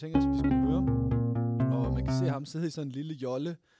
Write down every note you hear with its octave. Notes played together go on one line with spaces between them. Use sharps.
C#2 C#4
C#2
C#4
C4
C#2
A#2
A#2
A#2
C3
C2
C3